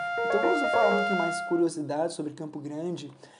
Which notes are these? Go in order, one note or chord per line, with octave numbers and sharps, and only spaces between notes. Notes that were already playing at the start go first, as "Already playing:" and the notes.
Already playing: F5
A#4
C#5
F4 A#4
D#5
C#5
A#4
G#4 C#5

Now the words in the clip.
Então vamos falar um pouquinho mais de curiosidade sobre Campo Grande.